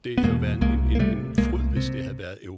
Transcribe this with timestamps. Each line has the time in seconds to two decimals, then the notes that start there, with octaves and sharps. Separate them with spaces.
0.18 B3
0.23 E2 B2 G#3 A#3
0.61 C2 G#3 A#3
0.95 A#3
0.99 C3 G3 A3
1.38 C2 G#3 A#3
1.76 C3